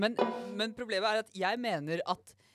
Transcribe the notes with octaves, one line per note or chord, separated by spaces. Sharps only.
A#3 B4